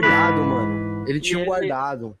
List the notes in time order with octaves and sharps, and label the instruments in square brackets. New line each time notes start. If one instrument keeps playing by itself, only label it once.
[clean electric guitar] G#2 B2 E3 B4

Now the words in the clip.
guardado, assim, mano. Ele tinha ele, guardado.